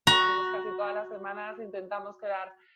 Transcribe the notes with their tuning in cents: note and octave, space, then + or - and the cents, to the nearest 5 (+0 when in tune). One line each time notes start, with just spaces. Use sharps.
F#4 +0 A#5 +25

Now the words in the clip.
Hablamos casi todas las semanas, intentamos quedar